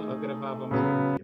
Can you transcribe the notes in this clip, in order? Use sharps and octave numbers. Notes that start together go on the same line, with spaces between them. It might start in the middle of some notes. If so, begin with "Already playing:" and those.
Already playing: A3 D#4 G#4
C#3 F#3 B3